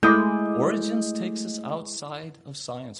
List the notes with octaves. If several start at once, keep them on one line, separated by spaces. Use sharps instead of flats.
G#3 A3 E4 D6 D#6 G6